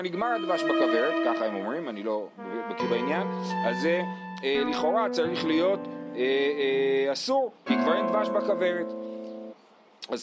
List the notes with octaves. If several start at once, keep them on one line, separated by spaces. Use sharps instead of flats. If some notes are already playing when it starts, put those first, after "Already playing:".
E4 D#5
A#3
F#3 A4 B4
A5
B3
D3 F3 C4
A3 B3 E4 C5 C#5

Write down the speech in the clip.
נגמר הדבש בכוורת, ככה הם אומרים, אני לא בקיא בעניין, אז זה אה, לכאורה צריך להיות אה, אה, אסור, כי כבר אין דבש בכוורת. אז